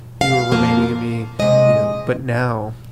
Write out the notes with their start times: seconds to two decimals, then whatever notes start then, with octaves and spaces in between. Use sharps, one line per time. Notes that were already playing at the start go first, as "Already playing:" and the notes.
0.21 F5
0.51 F2 F3 A#3
1.39 C3 G#3 D#5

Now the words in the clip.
you were remaining in me. You know, but now